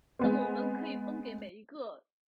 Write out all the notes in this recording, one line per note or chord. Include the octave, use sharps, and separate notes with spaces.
G#3 B3 C4